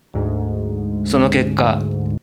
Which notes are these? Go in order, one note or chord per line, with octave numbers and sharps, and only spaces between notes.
D2 G#2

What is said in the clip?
その結果、